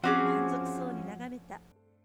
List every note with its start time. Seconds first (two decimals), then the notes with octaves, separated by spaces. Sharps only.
0.04 F3 C4 C#4 F#4 G#4 D6 D#6